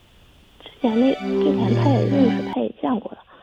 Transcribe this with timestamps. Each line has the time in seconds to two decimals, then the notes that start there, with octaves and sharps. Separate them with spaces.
0.78 D5 E5 F#5 D6
1.17 G3 C4 G4
1.54 A#2 F4 D5 D6 G#6 C#7
2.00 G3 C#4 F#5 G5 B5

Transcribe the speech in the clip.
之前那之前他也认识，他也见过的，